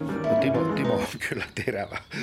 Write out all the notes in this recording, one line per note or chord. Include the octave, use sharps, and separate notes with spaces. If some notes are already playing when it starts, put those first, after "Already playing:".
Already playing: D#3 A#3 C#4
G3
A#3 E4
C#4
E3 F4
G#3
B3 D#4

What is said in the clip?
no Timo, Timo on kyllä terävä.